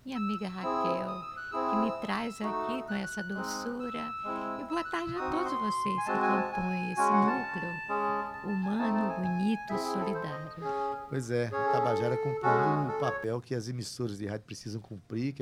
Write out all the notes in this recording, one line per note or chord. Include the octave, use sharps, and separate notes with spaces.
E6
E6
C4 E4 G#4
D#6
E6
F#6
C4 E4 G#4 E6
A3 D#4 F#4
F#6
F#6
G#3 C4 D#4
E6
G#3 C4 E4
E6
F#6
E6
C4 D#4 F#4 D#6
C#6
C6
G#5
G#3 C4 F#4 A5
G#5
A5
G#5
G#3 C#4 F#4 G#5
F#5
A5
G#3 C#4 G#4
A5
A5
G#5
A3 C4 D#4 A5
A5
G#5
G#5
C4 E4 G#4 E5
G#4
A4
C5
D#5
C#4 G#4
C#4 G#4 C#5
A4
A4
G#3 C#4 F#4 A4
G#4
A4
C#5